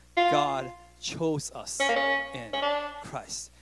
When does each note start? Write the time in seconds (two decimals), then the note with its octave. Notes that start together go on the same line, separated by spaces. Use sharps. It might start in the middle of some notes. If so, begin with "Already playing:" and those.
0.17 F4
1.80 C#4
1.89 A#3
1.96 C#4
2.53 C#4
2.62 D4